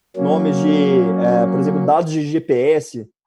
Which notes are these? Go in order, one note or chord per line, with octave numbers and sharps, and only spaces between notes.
F#3 A#3 C#4